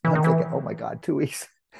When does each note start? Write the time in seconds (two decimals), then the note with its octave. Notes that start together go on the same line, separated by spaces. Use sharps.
0.05 E3
0.15 D#3
0.24 E3